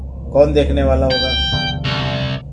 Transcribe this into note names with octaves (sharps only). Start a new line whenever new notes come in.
G5
E2 D3 F3
C2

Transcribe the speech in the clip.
कौन देखने वाला होगा?